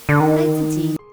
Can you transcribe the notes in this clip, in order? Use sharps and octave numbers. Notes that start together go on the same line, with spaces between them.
D3
D#3